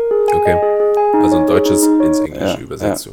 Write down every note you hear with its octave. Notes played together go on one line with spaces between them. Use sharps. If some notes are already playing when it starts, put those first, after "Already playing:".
Already playing: A#4
G#4
G#5
D#5
G#4
G#4
G#5
D#4
C#5
G#4
D#4
D#4
C#5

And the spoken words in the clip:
Okay. Also ein deutsches ins Englische Ja, übersetzt ja.